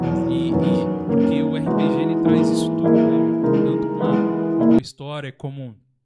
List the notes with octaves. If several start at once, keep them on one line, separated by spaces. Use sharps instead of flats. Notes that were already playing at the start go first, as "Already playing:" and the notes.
Already playing: E2 B2 F#3
F#2 D#3 F#3 B3
D#3 A#3 C#4
E3 G#3 B3 D#4 F#4
G#2 E3 A#3
E3 A#3 E4 G#4
C#3 G#3 D#4 A#4
E3 G#3 B3 E4 B4
A#2 A#3 E4